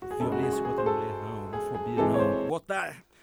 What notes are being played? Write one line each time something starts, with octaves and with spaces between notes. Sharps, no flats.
F#4
G#4
F#2 C#3 G#3 A4
F#4
G#4
F#4
G#4
C5
A4
G#4
G#4
C3 E3 G#3 A4
C#5
C5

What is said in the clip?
violência contra a mulher, não, homofobia, não. Botar,